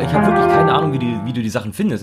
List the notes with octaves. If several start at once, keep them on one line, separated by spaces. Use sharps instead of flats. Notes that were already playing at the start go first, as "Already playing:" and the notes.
Already playing: E2 C#3 E3
G#3 G#4
F4
G4
F4
G2 E3 G4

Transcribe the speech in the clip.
Ich habe wirklich keine Ahnung, wie, die, wie du die Sachen findest.